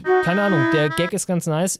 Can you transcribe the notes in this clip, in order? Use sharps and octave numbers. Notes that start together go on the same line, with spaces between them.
D#4 F#4
E4
E4